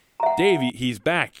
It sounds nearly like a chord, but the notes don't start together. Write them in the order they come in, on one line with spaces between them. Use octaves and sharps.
A#5 E5 F#5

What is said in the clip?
Dave, he's back.